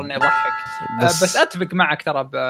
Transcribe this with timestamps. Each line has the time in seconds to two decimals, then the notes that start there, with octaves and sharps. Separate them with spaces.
0.21 A5 E6 F6 G#6 B6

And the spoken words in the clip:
إنه يضحك. بس, بس أتفق معك ترى